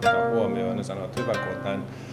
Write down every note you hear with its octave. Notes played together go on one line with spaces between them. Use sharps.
A#3 D5 F5
C4
C4 D4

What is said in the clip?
ottaa huomioon. Ja ne sanoivat, että hyvä, kun olet näin